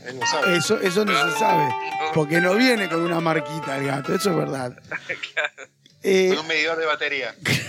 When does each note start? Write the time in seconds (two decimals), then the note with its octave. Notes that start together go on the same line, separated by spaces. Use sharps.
0.21 C#4 A#5
0.42 G4 F6
0.64 C#4
0.86 C#4
1.07 A3 E6
1.21 F6
1.28 D4
1.36 A5
1.49 G4
1.70 G4
1.91 G4
2.13 G4
2.34 G4 G5
2.56 D4
2.77 D4 F5
2.91 E5
2.98 D4
3.06 C#5
3.19 D4 D5
3.41 A4
3.62 C#4 E5
3.84 C#4
4.04 C#4 E5
4.25 G4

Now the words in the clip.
Él no sabe. Eso, eso no Claro. se sabe, porque no viene con una marquita el gato, eso es verdad. Eh, Con un medidor de batería.